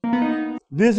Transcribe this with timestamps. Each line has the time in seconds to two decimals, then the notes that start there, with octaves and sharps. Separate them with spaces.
0.04 A#3
0.13 B3
0.22 D#4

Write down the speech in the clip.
This